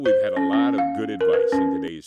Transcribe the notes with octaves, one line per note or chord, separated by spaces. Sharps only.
C5
C#4
C#4
F5
A#4
B4
C#4